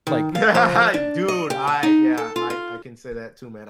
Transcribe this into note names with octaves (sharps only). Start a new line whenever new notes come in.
D#3
F5
F3
D4
D#5
G4
F#5
D#4
A4
F4
F4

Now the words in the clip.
Like Dude, I yeah, I I can say that too, man.